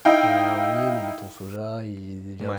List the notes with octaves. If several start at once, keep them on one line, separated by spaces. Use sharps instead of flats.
D#4 E4 F5 G5